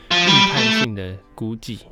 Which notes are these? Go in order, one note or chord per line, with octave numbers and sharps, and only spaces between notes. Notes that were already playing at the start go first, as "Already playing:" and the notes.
F3
G3
A3